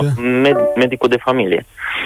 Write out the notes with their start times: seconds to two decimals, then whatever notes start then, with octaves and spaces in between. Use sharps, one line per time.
0.52 F#4
0.55 D5
0.59 D4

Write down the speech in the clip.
de la med- medicul de familie.